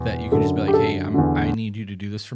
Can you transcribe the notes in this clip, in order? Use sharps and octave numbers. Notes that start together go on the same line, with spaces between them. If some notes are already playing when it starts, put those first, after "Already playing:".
Already playing: E2 B2
F#2 D3 A4
G4
A4
E2 D3